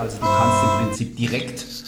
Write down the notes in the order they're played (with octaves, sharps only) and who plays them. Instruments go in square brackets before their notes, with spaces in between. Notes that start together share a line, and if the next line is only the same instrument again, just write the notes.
[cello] G2 C5 [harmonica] E5 [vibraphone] B5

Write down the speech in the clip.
Also du kannst im Prinzip direkt